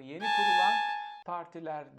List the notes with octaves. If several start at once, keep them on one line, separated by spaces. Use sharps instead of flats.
G#5 A5